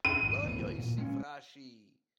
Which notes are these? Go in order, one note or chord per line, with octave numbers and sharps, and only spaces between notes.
D#7
G#1
D1 B2 E3
A#2
G#3 C#4